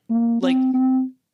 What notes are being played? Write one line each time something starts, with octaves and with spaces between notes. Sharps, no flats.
A#3
C4
C4